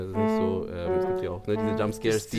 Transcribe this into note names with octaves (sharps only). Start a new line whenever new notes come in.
A3
F#3
A3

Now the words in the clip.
Es ist nicht so, ähm, es gibt ja auch ne, diese Jumpscares, die.